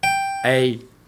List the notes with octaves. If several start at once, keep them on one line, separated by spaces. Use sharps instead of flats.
G5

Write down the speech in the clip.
Hey,